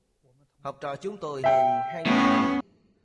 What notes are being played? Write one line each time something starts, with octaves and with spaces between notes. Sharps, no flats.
E5 G5
A2 B3 C#4